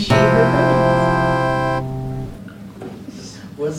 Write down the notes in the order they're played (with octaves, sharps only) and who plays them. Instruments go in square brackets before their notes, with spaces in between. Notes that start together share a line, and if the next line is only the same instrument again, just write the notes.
[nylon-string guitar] C3 [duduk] F3 [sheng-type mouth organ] E4 C5 G5